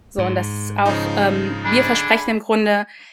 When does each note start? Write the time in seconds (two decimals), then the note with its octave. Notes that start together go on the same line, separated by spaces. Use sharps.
0.18 G#2
0.86 C#3 F3 D#4
1.65 D3 D4 G#4 B5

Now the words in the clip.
So, und das ist auch, ähm, wir versprechen im Grunde,